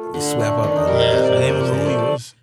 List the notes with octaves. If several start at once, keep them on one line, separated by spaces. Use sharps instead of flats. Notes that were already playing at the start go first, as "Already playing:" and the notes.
Already playing: A3 F4
D3 D4
A3
D#3 D4
D#4
G3 A#4
C5
C3 C5
D5
A#3 D5
C5
F3 C5
D5
A3 C5
D5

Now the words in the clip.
swept up under. Yeah. that I didn't even know know who he was.